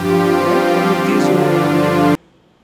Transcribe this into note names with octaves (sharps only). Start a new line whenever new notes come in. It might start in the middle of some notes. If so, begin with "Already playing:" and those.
Already playing: G2 F3 F4 G4
C4
G2 D3 F3 D4
F4